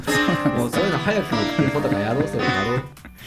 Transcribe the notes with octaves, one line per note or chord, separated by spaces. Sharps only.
C4 D4 G#4
E3 B3
A#3 D4 E4
G2
B3 C4 F#4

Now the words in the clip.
もうそういうの早く言って穂高やろうそれやろう。